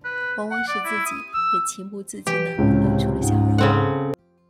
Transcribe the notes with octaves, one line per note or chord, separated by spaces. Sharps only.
B4
F#5
D5
E4
D#6
E6
E3 G4
C#2 A2 C3
G#2
C#3 C4 A4 F#5